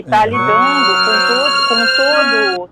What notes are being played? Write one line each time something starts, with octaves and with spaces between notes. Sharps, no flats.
F#3 C#6
F6
C5
C#5
C5
C#4 G#5